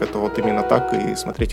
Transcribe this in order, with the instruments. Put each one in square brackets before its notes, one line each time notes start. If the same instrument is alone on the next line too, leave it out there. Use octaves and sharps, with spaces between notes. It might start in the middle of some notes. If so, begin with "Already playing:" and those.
Already playing: [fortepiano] A#1 G#2 D#4 E4 G#4
A#4
B4
F#4 A#4
B4
F#4 A#4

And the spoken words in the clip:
это вот именно так, и смотреть